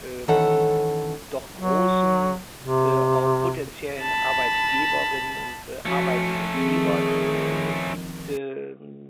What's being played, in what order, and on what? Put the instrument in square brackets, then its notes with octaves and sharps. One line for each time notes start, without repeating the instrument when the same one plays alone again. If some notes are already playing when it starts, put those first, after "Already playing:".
[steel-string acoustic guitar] D#3 E3 C#4 A4 C#5 F#5
[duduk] F#3
C3
[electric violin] A5 B5
[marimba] F3 [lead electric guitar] A3 C#4 [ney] F#4
[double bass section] D#3 F3 [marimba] C4 [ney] G#4